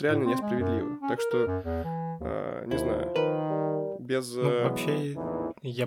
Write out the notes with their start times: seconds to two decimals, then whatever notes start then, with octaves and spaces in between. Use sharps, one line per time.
0.09 A2
0.25 C4
0.42 G#3
0.59 F#2
0.80 D4
1.02 C#4
1.18 A#4
1.31 A#4
1.47 F#2
1.64 E2
1.84 E3
2.20 D#2
2.71 D#2 F3 E4
3.16 D#3 A#4 B4
3.50 G3
4.61 E3 F#3 G#3 B3
5.15 A#1 E2 A2 E3 D#4